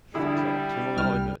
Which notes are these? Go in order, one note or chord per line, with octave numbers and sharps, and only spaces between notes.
D3 G3 E4 G#4
C2 F6